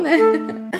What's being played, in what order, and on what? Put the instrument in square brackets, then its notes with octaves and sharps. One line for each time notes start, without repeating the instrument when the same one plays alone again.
[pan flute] A3 [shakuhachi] A4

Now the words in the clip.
né?